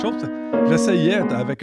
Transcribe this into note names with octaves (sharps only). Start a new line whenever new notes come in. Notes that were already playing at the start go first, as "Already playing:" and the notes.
Already playing: B3 D#4
A#3 C#4
G#3 B3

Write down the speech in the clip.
chose. J'essayais avec